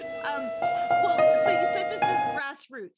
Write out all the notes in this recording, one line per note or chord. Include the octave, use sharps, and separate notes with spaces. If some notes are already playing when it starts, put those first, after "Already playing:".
Already playing: E5
F5
F5
D#5
F5
G#5